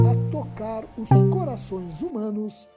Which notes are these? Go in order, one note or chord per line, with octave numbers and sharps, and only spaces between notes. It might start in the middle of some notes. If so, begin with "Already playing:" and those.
Already playing: A#2 F3 A#4
C3 G3 G4